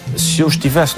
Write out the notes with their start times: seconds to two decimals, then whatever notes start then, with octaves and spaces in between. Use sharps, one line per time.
0.07 C3
0.12 D3
0.17 E3